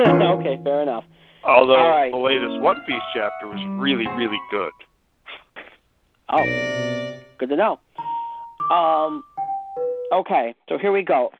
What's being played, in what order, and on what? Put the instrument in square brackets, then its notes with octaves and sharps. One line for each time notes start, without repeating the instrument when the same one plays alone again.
[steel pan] D#3 E3 C#4 F4
[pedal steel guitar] A#3 C#4 E4
F5
E5 F#5 C#6 D#6 E6
G3
C4 F#4 G#4 C5
B5 C#6
[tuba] B1 [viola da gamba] C3 D5 [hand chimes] A#6 D7
[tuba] B2
[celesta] A#5
D6
G5
B4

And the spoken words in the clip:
okay, fair enough. Although right. the latest One Piece chapter was really, really good. Oh, good to know. Um, okay, so here we go.